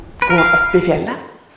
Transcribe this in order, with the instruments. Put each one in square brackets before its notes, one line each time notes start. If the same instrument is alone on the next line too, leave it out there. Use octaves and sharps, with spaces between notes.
[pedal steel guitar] B4
A#4
F5